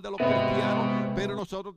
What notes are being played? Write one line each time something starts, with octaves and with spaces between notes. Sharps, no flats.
G#2 C3 G#3 B3 C4 B4 D#5 E5